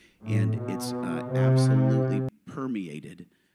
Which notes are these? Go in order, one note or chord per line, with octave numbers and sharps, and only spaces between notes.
A2
B2
C3